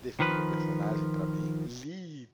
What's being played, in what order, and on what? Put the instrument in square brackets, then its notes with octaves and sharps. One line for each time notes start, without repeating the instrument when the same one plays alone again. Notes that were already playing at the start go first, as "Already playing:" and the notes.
[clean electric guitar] D#3 F3 B4